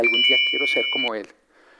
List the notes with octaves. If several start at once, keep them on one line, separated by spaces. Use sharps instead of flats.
D7
F#7
C#7